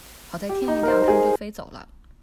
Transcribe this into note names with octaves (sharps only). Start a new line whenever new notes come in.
G4
D#4
A#4
C5
A#4
G#4